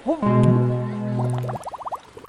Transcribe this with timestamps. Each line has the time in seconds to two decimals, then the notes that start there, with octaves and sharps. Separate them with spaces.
0.22 B2 G#3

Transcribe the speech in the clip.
哇